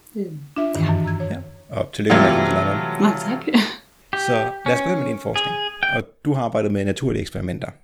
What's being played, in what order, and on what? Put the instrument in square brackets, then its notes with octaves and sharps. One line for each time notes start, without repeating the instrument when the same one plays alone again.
[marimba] D4 F4 E5
E2 G2 D#3 E3
F#2 E3
A#5 E6 G#6
C#5
[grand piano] C3 E3 F#3 G3 A3 F4
[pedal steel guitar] G4
C#4
G#4
G5